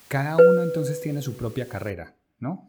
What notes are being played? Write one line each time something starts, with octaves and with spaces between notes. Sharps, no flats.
B4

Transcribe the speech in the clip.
Cada uno entonces tiene su propia carrera, ¿no?